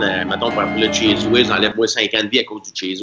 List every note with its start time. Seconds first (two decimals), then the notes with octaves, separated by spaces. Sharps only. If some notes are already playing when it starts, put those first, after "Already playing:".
Already playing: F2 D3 G#3 A5
0.09 G#5
0.28 F#5
0.47 F2 D3 G#3 F5
0.68 F5
0.87 D5
1.06 A1 A2 G#3 B3 D4 F4
1.26 F#4
1.44 G#4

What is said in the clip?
Euh, mettons, pour le Chase Whiz, enlève-moi 5 ans de vie à cause du Chase